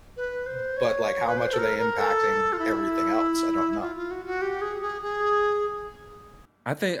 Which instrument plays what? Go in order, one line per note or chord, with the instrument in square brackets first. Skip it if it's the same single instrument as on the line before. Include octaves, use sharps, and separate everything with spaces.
[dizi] B4
C5
C#5
B4
C5
A4
A#4
A#4
A4
F4
E4
F4
F4
F#4
F#4
G4
G#4
G#4
G#4